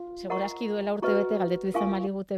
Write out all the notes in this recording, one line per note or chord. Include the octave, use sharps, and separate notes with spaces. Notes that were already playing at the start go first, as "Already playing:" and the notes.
Already playing: F4
A#4 D#5 F#5 A#5 C#6
F#4 B4 D#5 A#5 C#6
F4 A#4 F5 G#5 C#6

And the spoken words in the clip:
Seguraski duela urte bete galdetu izan maligute